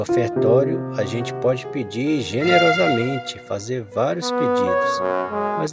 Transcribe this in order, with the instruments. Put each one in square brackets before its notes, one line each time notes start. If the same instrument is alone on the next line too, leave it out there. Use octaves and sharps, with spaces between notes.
[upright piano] F4
C3
[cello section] F5
[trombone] B3
C#5
F#2
G#3